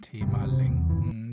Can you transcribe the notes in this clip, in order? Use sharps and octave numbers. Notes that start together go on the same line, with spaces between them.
G#1 C3 G3
C3 C4
E2
G1 E3